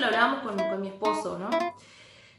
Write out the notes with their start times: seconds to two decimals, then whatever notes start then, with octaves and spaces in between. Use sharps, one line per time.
0.13 F4
0.58 E4
1.05 D#4
1.52 E4
1.60 F4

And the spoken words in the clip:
lo hablábamos con, con mi esposo, ¿no?